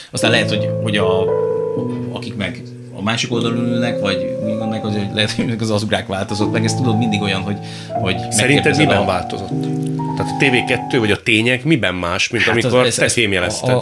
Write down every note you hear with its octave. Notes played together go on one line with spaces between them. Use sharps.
C5
A2 E3 C#5
C5
A4
B4
A#4
B2
C3 E3 B4
C5
C5
C#5
C5
C5
C#5
D5
C#5
G5
A#2
G#5
A2 E3 A5
G5
G5
F#5
E5
A#2 F5
F#5
F#5
G5
F#5
F5
F#5
C3 D#3
A#5
A5
G#5
G5
F#5
G5
G#5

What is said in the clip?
Aztán lehet, hogy, hogy a, akik meg a másik oldalon ülnek, vagy úgy gondolják, hogy lehet, hogy az azugrák változott meg. Ez tudod mindig olyan, hogy, hogy Szerinted miben a... változott? Tehát a TV2 vagy a tények miben más, mint hát amikor az, te fémjelezted?